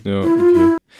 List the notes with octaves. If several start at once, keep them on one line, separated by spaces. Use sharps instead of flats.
E4
F4
E4